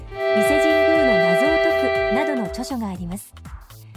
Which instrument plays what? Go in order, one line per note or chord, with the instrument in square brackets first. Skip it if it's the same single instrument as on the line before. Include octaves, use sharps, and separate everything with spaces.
[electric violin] G4 E5